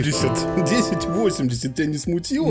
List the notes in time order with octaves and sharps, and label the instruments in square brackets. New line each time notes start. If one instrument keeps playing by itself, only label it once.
[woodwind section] F2 C3 [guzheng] E3 C4 [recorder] E4 [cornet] D5